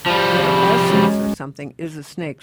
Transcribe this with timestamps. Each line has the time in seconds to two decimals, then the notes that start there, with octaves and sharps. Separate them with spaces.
0.06 F3 G3
0.42 G#5 C#6
0.89 F#2 G#3 C#4